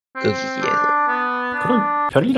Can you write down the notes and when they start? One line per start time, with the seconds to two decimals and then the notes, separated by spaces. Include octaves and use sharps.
0.16 C4
0.62 D4
1.08 B3
1.54 D4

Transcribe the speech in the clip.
그 기기에서. 그럼 별일